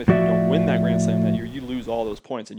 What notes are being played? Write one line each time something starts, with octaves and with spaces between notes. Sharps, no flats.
A2 F3 F#4 D5 E5